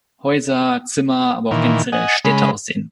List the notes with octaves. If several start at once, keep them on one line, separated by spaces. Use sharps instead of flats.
A#2 D#3 E3
D#5 F#5 G#5
C#3 G#3 B5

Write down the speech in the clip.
Häuser, Zimmer, aber auch generell Städte aussehen.